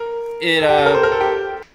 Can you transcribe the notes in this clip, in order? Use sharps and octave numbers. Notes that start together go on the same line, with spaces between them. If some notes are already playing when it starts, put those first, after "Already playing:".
Already playing: A#4
A4
G4
A4
A#4
C5
A#4
A4
G4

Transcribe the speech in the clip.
it uh.